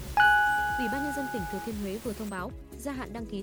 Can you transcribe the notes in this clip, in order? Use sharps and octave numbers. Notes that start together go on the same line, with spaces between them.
G#5 F#6